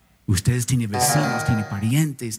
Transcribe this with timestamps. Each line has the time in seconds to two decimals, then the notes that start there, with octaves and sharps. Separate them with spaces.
0.94 B2
1.01 D3
1.09 A#2
1.16 A2
1.24 D#3